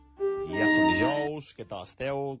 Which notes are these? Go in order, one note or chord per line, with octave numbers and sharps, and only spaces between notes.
G4
D#4 A#5